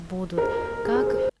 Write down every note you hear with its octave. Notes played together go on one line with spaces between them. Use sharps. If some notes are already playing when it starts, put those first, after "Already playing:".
A#4
G#4
A#4
C5